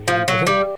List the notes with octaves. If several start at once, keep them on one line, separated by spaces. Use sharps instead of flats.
F3
F#3
G3